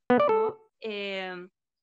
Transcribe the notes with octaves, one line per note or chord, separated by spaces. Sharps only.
B3
D5
A4